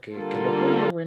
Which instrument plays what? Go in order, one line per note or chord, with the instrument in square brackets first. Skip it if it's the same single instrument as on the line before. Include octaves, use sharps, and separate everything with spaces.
[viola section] D3 G3 A#3 F4 A4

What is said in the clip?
que, que lo juegue, güey,